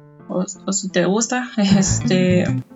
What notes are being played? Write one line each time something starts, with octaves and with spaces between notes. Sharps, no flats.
D#3 F3 G#3
A1 A2
D3 A#3 B3
A2 E3 G#3
B2 C4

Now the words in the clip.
o, si te gusta. Este...